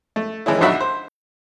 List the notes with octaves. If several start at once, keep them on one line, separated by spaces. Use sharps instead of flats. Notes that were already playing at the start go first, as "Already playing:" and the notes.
A3
D#3 E3 G#3 C#4 E4
A#1 D4 D#4 F#4 E5 B5
C5